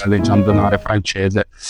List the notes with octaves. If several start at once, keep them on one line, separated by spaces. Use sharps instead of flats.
B2 G#3 E4
C#5
E2 D#3 G#3 D#5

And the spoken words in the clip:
la Legion d'Onore francese,